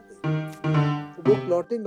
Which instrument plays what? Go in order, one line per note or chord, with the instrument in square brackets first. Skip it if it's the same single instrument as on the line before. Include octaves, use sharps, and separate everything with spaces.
[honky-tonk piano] D#3
D#3
D3
C3